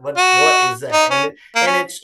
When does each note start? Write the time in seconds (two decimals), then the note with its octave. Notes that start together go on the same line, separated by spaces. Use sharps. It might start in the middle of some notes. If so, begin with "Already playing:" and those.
0.17 F#4
0.92 D#4
1.11 C#4
1.56 A#3
1.67 C#4